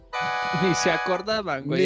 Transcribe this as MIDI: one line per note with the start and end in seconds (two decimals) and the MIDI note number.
0.14 1.19 71
0.14 1.19 74
0.14 1.19 75
0.14 1.19 78
0.14 1.19 80